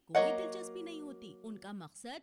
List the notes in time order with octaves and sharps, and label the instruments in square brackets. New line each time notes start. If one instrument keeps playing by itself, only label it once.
[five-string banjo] F#3 A#3 C#5 D#5 F#5